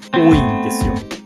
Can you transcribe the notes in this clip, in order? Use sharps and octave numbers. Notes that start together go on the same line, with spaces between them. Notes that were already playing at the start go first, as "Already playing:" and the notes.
A3 B3 C4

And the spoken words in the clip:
多いんですよ。